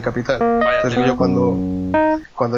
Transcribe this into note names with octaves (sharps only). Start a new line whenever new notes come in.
A#3
D#5
B3
F#2
D#4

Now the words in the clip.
capital. Vaya Entonces yo cuando, cuando